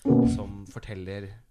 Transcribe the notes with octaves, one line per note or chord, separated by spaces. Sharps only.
B2 A#3 C#4